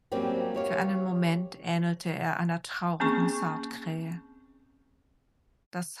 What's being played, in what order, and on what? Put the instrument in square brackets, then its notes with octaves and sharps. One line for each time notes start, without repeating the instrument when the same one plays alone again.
[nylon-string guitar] F#3 G3 A#3 C4 C#4 G4
G4 C#5 F5
[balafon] A#3 C4 C#4 G#4 C#6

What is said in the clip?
Für einen Moment ähnelte er einer traurigen Saatkrähe. Das